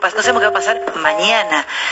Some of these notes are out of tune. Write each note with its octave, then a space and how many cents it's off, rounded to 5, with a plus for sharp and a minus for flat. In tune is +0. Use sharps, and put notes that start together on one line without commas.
G4 +0 F5 -10
D#5 +0 G#5 +0 C6 +5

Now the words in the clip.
pasar, no sabemos qué va a pasar mañana.